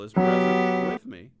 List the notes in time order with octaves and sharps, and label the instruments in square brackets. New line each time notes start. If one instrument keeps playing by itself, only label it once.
[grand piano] F#3 [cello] B3 G4